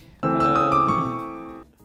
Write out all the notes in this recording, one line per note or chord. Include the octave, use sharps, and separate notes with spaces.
E3 A3 C4 E6
E6
D#6
D6
C#6